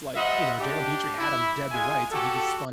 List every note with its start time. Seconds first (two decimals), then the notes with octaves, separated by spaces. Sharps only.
0.15 G3 C5 D#5 E5 F#5
0.59 D4 G4
1.19 E4
1.71 G#3 F4 G#5
2.11 F#4 G4 A4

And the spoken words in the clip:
like you know Jalen Pitre had him dead to rights, and he just spun